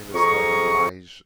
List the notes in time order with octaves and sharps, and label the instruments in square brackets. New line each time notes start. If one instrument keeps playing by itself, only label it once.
[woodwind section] F2 G#4 A#5 C#6